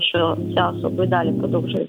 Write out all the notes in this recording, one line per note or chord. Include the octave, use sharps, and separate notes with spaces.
G#2
F3 G#3 C4
G#2
F3 G#3 C4
B2
G3 A#3 C#4 E4
B2